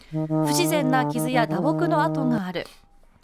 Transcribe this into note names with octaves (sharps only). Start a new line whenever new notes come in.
D#3
D#3
D3
D#3
F3
D#3
D3
D#3
D#3
D#3
F3
D#3